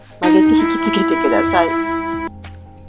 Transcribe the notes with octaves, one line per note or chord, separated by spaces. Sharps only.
D#4
E4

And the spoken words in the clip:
曲げて引きつけてください。